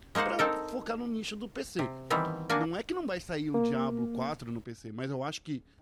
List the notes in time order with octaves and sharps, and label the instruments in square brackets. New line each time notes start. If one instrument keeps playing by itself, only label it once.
[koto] G#3 A#3 D#4 C5 F#5
C4 D#4 A4 A#4
C3
D#3 E3 G3 B3 C4
A#3 D4 F#4 G#5
[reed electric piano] A#3